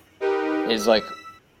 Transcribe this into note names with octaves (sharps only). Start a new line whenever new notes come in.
D#4 G4 A#4 B4
E6 B6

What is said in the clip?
Is like